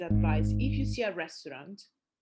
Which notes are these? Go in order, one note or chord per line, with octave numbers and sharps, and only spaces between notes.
G#1 G#2